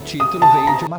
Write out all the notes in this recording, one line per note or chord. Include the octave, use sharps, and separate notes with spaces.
D#6
A5
A#5